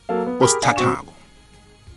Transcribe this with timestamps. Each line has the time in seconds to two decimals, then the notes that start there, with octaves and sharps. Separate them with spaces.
0.09 F#3 A#3 A4 F5
0.26 B3
0.41 G4 G#4 A#4 B5
0.63 D4 F5 G#5
0.76 B2 C4 F#4 C#6 E7